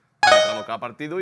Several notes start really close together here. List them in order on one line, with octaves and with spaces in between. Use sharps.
G#5 F#5 D#5